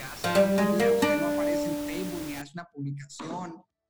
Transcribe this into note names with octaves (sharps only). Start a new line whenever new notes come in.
F3
G3
G#3
A#3
D4